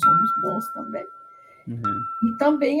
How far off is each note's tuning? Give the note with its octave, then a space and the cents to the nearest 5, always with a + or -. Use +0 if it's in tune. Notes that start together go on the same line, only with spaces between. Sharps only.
E6 +45
E6 +30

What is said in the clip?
somos bons também. Uhum. E também